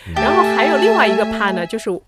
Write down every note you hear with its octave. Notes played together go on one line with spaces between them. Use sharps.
A3 G4 E5 G#5 A5